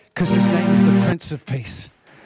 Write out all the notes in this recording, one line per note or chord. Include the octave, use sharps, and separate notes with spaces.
A#2 G3 A#4